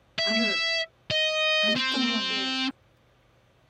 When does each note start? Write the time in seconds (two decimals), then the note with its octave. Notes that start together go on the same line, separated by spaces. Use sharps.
0.19 E5
1.11 D#5
1.76 C4